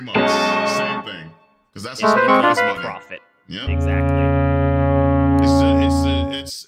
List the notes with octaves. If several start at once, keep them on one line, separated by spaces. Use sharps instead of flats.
B1 G#3 C#4 D#5 A5 C#6
G#3 A3
B4 C5
G#3 C4 C#6
D4 F4
B4 F5 B5
F6
E2 C#3
C#4